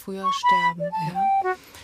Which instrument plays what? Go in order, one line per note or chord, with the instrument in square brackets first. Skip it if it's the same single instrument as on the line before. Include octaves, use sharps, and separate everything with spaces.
[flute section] C#6
B5
D5
A5
G5
F#4